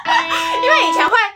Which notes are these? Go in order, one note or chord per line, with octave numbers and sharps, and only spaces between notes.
E4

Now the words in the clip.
为以前会